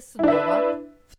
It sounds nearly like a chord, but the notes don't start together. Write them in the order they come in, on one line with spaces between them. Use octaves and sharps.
E4 D4 E5 B4